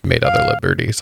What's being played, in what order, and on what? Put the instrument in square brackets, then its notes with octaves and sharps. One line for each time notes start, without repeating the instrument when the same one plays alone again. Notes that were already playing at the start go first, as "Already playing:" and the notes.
[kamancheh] F5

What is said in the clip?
made other liberties